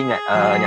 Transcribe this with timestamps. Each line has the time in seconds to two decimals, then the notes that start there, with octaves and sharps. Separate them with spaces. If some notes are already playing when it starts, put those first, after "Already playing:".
Already playing: G#4
0.35 F#3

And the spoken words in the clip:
ingat uh, ni